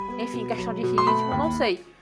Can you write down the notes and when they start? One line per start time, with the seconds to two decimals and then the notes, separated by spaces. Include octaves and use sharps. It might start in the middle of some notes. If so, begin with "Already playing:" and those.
Already playing: G3 B5
0.08 B3
0.33 B2
0.58 F#3
0.83 B2
0.98 C6
1.07 A3 B5
1.32 D#2